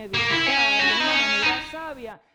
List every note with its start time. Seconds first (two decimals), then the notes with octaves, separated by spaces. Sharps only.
0.14 A#3
0.30 E4
0.46 C#4
0.79 F#4
0.89 E4
1.00 D#4
1.10 C#4
1.43 D#4